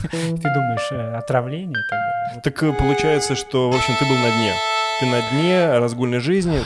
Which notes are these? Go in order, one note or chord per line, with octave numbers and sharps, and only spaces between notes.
E3
F5
D5
G6
F5
G#4 F#5
A4 E5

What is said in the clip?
Ты думаешь э, отравление и так далее. Так э, получается, что, в общем, ты был на дне. Ты на дне разгульной жизни.